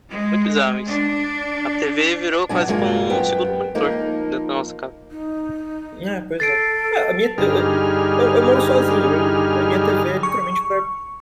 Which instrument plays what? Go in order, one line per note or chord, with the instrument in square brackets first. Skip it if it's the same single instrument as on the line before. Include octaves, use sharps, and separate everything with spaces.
[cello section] G#3
D4
[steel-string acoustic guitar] B2 F#3 D4 G#5
G2 C3 G#3 A#3 F4
F#2 B3 G5
F3 A#3 D#4
[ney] D#4
[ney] A4 [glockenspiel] A6 C7 D7
[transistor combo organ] G2 D3 G3 D#4 G#4 F6
[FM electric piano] C#6